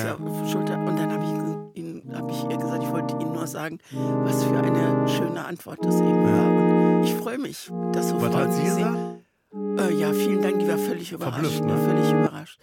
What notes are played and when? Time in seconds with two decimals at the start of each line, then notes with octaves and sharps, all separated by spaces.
0.17 D#3 G#3 D#4 G#4
2.04 C3 D#3 A#3 D4
3.92 C3 D#3 G#3 D4
5.79 F3 A#3 D#4 G#4
7.66 F3 A#3 F4 G#4
9.54 G3 D4 G#4
11.41 D#3 A#3 D4 G#4